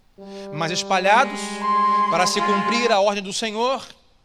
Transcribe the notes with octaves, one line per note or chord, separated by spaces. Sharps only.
G3
G#3
C6
G#3 F4